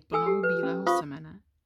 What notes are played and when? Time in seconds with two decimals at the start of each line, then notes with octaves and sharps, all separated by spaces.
0.13 A4 G#5 E6
0.26 G4 A4
0.43 B4
0.63 C#4
0.87 F4 C5 F5 C#6 D#6